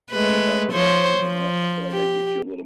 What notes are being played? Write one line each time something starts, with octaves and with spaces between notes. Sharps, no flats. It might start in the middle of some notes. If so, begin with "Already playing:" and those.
G#3 A3 B4
F3 C5 C#5
F3
G4